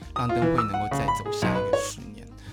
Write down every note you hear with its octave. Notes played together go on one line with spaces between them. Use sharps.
D#6
F4
E3
E6
F#5
C#3
B5
G#4
B1
B4
C#5